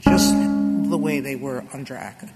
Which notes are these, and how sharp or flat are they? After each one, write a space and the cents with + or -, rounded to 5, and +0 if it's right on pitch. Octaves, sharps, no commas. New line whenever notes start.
G#3 +0 C#4 +25